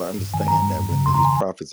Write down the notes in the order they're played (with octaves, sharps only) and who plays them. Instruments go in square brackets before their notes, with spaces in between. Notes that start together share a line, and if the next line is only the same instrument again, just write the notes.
[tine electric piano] G2
D#3 G#5
G2 A#5
G3
F2
C#3
F2 C6
A#5
D#3 G#5